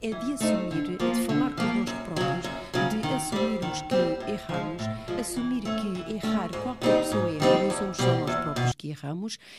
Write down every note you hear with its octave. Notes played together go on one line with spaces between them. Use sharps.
E3
A3 C4 D#4
D3
F3 A#3
D3
F3 A#3
F#2
C#3 F#3
F#2
C#3 F#3
D#3
G3 C4
D#3
G3 C4
A2
F3 G#3
A2
F3 G#3
E3
A3 C#4
E3
A3 C#4
G#2
D#3 G3 C4 D#4
G#2
D#3 G3 C4 D#4
E2
B2 G3 C4
E2
B2